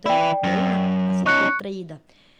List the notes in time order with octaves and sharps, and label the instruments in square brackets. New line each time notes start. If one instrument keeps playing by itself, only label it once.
[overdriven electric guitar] E3 E4 [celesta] D5 G5
[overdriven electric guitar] F#2
[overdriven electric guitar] C#4 D#4 [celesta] C#6 F#6 C#7